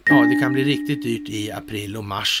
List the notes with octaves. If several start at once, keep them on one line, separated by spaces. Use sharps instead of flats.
D4 A#6